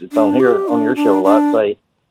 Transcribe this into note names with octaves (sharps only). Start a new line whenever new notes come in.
D4
G4
D4
D4
D4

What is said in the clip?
It's on here on your show a lot. Say